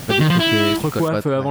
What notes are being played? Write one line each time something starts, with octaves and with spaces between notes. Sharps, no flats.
G4
D#3
F3
E4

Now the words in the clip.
Bah, des tu, tu te recoiffes pas, avant ouais.